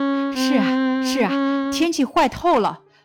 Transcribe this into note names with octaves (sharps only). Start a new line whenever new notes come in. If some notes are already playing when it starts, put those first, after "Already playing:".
Already playing: C#4
C4
C#4